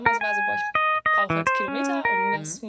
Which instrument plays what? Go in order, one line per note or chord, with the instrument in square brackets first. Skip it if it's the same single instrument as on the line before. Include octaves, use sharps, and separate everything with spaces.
[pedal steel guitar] A#4
G#5
D#5
D#5
E3
C5
C#4
A#4